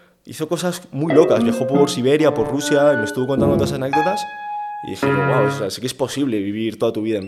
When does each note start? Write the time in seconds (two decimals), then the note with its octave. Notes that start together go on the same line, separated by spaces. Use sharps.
1.10 F#4 G#4 A4 C5 D#5 E5
1.37 A#3 B3
1.52 C5
1.74 F3 D4 G#4 F5
2.19 D3 D4
2.60 D4 F#6
2.95 G#4
3.37 G1 D2 G#2 E3 F4
3.93 G#5
5.03 C#3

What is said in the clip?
hizo cosas muy locas, viajó por Siberia, por Rusia, y me estuvo contando esas anécdotas. Y dije yo, wow, o sea, sí que es posible vivir toda tu vida en